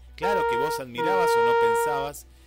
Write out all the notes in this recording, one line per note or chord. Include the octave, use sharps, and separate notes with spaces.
A#4
A#4